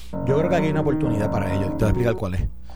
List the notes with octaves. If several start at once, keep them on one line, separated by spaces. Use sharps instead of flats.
F#1
F#1
F#1
F#2
D#3
D#3
F#1
F#1
F#1
F#1
D#3
F#2
F#3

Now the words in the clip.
Yo creo que aquí hay una oportunidad para ellos. Y te voy a explicar cuál es.